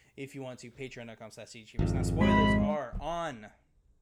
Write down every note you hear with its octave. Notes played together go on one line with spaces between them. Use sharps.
G#1 F2
C3 G#3 B5